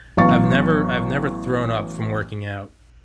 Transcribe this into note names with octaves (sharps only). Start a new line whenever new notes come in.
A1 F#3 B3 F5 C#6 A6